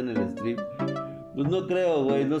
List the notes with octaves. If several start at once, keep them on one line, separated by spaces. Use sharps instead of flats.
A#2 A#3 C#4 B4
C#5
D5
C#3 G3 C#4 E4 E5
D5
E5
F#2 C#3 E3
B2 A#3 C#4 E4